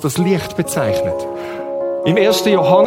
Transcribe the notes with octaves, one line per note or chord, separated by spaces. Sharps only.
G#3 G#4
G#3
C#4
F4
G#3 B4
G#3
C#4
F4
F#3
F#3
C#4